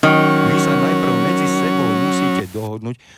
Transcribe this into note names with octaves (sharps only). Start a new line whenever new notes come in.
D#3 F#3 C#4